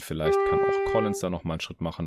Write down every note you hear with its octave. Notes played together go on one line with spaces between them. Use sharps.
G4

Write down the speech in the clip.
Vielleicht kann auch Collins da nochmal einen Schritt machen.